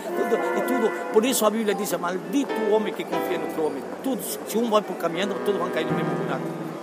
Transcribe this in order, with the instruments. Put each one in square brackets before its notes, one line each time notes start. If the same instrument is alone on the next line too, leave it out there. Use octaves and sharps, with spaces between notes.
[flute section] F4 B4
[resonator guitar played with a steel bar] C4 D#4 A4
G2 E4 G4 B4
[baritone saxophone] B2
[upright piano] D#3 F3 A3